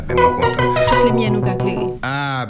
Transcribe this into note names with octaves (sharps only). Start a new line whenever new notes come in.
B2
B4 B5
B2
B2 A#4 A#5
B2 B4 B5
B2 D#5 D#6
A#5
B2 B4 B5
B2
B2
B2
B2
B2